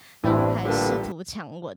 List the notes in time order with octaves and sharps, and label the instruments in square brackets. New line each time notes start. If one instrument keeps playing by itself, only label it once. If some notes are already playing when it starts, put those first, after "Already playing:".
[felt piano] A1 [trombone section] G2 C4 D4 [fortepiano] E3 E4
[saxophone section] A#2 D3 E3 [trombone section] G3 [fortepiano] G4 A4